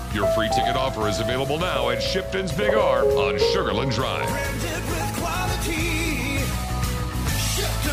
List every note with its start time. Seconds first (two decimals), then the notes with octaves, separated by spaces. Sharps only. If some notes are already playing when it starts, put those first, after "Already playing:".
Already playing: F5
0.22 E5
0.51 G5
0.62 F5
1.02 E5
1.22 E5
1.61 C#5
1.75 C#5
1.82 C5
2.61 C5
2.69 C#5
2.75 C5
3.01 G#4
3.41 A#4
4.21 A#5
5.00 G#5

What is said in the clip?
Your free ticket offer is available now at Shipton's Big R on Sugarland Drive. with quality.